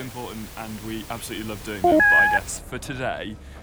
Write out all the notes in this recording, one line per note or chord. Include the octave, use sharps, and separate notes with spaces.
F4
D#4
G#5